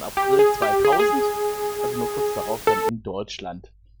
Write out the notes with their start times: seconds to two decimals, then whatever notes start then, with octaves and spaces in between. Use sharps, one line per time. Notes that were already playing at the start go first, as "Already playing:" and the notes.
0.17 G4
0.39 G#4
0.62 G4
0.85 G#4
0.92 G4
1.00 G#4
2.67 A4